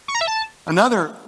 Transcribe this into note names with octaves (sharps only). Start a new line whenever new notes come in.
C#6
A#5
E5
A5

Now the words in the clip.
Another